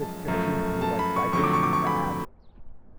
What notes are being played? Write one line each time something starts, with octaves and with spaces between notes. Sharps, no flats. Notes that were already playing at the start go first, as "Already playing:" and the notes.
Already playing: F#2 F3 G#3 A5
F#2 F3 A3
A5
B5
C#6
F2 D3 F#3 A3 C#6
D6
C#6
D6
C#6
B5